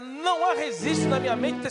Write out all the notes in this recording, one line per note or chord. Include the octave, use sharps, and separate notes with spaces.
A#4
G#2 E3 D#4 F#4 A4
B3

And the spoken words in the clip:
não há registro na minha mente ter